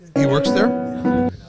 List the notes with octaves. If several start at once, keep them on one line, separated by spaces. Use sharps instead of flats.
C#4
B3
B3